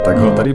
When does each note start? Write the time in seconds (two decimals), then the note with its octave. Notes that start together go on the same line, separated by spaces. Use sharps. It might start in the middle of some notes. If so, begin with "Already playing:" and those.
Already playing: C5 D#5
0.09 G#1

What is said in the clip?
Tak ho mhm. tady